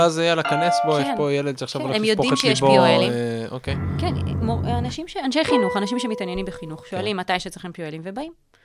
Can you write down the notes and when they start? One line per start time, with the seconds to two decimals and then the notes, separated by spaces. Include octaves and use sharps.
0.45 D4 F5 F6
2.26 C#6
2.53 E3
2.65 G3
2.87 C#5
3.67 F#1 F2 G#2
5.48 B4 B5